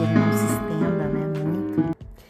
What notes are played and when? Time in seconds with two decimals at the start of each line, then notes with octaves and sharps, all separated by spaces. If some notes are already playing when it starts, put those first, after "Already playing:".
Already playing: A2
0.16 G#3
0.49 G#3
0.81 G3
1.13 G3
1.45 G#2
1.78 E3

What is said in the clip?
ele não se estenda, né, muito,